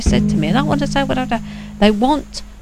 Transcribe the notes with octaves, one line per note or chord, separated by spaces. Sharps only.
D#3 G#3